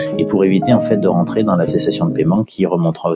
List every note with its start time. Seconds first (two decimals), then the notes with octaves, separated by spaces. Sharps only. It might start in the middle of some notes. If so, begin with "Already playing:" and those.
Already playing: D#3 C#5
0.12 G#3
0.32 C#4
0.51 D#3
0.62 F5
0.71 A#2 D#5
0.90 F3
1.09 A#3
1.29 C#4
1.48 C3 C5
1.68 D#3
1.87 G#3
2.07 C3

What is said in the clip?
et pour éviter en fait de rentrer dans la cessation de paiement qui remontera au